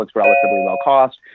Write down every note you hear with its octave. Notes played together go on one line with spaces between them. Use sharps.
C#5 F5 D#7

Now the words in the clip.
It's relatively low cost.